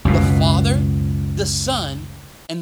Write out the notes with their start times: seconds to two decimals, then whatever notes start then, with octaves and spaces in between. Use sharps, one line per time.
0.05 C#2 F#2 B2